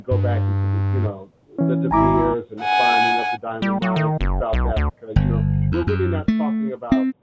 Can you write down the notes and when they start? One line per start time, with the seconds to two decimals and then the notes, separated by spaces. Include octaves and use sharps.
0.11 G2
1.59 E3 C#4
1.91 G#1 E4 G#5 A#5 D6
2.62 F#5 G#5
3.62 G3
3.82 F#3
3.96 D#3
4.21 F#1
4.53 B1
4.76 D2
5.16 G1
5.72 E2
5.87 F#2
6.28 A3
6.92 C4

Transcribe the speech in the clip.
go back into the, you know, the De Beers and the finding of the diamond mines in South Africa, you know, we're really not talking about